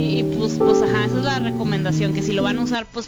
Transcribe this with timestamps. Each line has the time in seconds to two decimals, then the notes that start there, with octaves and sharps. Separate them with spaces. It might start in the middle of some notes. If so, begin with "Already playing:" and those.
Already playing: D#3 C#4
0.09 G3
0.35 A#3
0.60 C#4 G4 A4
0.87 B2
1.12 F#3
1.37 A#3
1.63 D#3
1.89 D#3
2.14 G3
2.40 B3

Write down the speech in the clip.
y, pues, pues, ajá, esa es la recomendación, que si lo van a usar pues